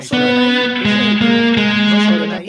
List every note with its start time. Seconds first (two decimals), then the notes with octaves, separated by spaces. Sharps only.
0.13 B3
0.85 G#3
1.21 A#3
1.57 G#3